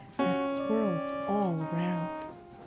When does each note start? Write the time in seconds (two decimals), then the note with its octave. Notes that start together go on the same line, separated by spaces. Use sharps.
0.19 C#4 F#4
0.60 D5
1.60 D#4